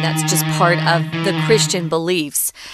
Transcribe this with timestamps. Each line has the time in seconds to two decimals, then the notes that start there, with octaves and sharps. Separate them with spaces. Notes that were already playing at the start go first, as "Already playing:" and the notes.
Already playing: D#3
1.13 E3
1.37 D#3